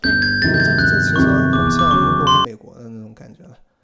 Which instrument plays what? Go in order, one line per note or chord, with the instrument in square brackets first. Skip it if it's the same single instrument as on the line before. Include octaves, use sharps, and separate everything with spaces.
[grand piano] G1 [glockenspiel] G6
[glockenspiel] G#6
[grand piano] F2 C3 D#3 F#3 [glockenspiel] A6
[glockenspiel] G6
G#6
[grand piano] G1 [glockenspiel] F#6
[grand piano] F2 C3 D#3 F#3 [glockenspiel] C#6
[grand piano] E2 [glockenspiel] D6
[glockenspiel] D6
[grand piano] C#3 F#3 [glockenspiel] C#6
[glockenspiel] C6